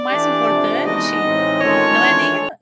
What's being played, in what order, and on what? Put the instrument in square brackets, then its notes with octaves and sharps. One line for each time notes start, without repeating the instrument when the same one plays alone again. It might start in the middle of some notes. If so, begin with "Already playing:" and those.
Already playing: [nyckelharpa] D5
[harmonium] E3 A3 D4 G4
C3 F3 A3 D4
[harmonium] E3 G#3 B3 D#4 F#4 [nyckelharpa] D#5
[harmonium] A2 E3 G#3 C4 D#4
[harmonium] D#3 G#3 C#4 F4 A4 [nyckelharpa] C#5
[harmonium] E3 A3 D4 F4